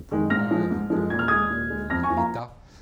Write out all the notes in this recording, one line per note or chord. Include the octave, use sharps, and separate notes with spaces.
D#3 G#3
G#2 F6 A#6
F3 G#3
G#2
F3 G#3
A#2 G#6
F6
G#3 D#6 G#6
A#2
G#3
F2 F6 A#6
G#5 C#6
F3 A#3
F5 A#5